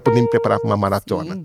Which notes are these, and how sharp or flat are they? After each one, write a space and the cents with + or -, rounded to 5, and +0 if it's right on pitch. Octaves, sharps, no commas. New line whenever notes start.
A#4 -10